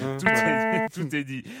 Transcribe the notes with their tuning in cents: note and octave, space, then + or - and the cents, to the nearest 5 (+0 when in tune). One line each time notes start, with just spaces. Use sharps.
A3 +15